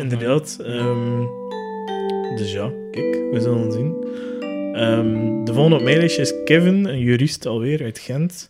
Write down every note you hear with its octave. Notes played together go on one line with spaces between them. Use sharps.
G3
B3
G3 B4 B5
G3
G3 A4 A5
G3 G4 G5
G3 A4
G3
B3 E4 B4
A3
D4
D4
G3 D4 D5
E4
A3
D4
B4
D4 E4 D5